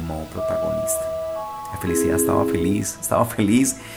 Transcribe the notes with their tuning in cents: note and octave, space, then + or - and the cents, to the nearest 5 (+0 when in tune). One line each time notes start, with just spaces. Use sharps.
E5 -40 D6 +0
G#5 +35 C#6 +0
C4 +0 E4 +0 G#4 +0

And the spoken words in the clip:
modo protagonista. La felicidad estaba feliz, estaba feliz